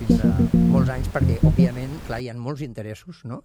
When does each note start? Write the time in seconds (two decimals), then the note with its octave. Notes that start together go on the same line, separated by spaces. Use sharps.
0.09 F1 F3 A#3
0.24 F3 A#3
0.31 F2 C3
0.39 F3 A#3
0.53 F1 F3 A#3
0.76 F2 C3
0.98 F1
1.21 F2 C3
1.42 F1 D#3
1.59 F3